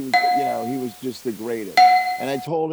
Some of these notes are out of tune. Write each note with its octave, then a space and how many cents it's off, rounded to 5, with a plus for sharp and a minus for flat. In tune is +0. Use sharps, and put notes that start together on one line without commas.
F#5 -45
F#5 -15